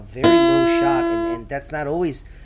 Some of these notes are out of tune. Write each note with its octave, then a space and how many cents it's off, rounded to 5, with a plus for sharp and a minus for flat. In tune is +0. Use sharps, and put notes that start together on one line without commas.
E4 +45